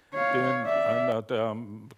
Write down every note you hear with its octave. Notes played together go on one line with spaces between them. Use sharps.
C#5 F5
D5 E5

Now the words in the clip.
den einer der,